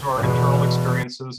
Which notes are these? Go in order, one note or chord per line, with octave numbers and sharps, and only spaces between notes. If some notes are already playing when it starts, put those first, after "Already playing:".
E2 B2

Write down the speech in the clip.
of our internal experiences